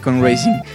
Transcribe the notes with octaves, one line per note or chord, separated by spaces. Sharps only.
A2 F3 A3 F5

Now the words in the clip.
Racing.